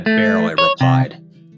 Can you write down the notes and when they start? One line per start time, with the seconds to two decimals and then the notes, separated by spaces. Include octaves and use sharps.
0.06 A3
0.58 C#5
0.81 C3